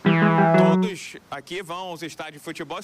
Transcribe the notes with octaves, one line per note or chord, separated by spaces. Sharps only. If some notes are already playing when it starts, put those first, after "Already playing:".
E3 G3
G#3
G3
F#3